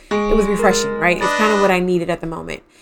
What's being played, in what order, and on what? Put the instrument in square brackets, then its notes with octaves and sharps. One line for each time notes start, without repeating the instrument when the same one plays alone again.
[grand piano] G#3 [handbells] C#6 D7
[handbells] A#4 A6
[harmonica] D4 B4 D#5 [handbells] A6